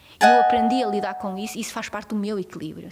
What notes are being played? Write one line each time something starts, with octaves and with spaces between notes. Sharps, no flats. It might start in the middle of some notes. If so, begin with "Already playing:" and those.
D#5 F#5 G#5 A5